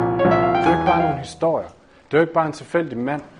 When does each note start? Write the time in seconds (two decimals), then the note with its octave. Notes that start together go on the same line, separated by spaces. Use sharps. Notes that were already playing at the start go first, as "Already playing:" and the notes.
Already playing: C2 A#2 F3 G#5
0.19 C#5
0.25 C2 A#2 F3
0.31 E5
0.42 F5
0.55 G5
0.66 E2 E3 G#5
0.87 G5
1.00 F5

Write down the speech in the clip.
Det var ikke bare nogle historier. Det var ikke bare en tilfældig mand,